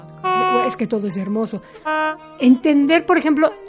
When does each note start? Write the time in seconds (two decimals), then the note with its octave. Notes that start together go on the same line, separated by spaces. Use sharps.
0.24 F#4
1.86 D#4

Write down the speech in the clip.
eh, es que todo es hermoso, entender, por ejemplo,